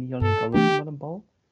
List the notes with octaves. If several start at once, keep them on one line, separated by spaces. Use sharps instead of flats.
G2 A4
E3 A3 D4 G4